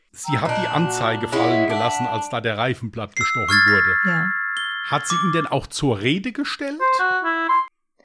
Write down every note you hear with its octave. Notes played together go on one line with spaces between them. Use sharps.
G5 A#5 E6
A#2 D4 D#5
F#4
G#3 C#4 E4 E5 F#5
D4
E6 C7
C#6 F6 G#6 A6
A#6
G7
D6
C5
F#4
E4
C6